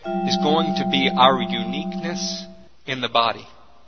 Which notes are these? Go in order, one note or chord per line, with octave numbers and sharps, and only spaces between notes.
F#3 G3 F4 E5 G5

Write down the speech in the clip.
is going to be our uniqueness in the body.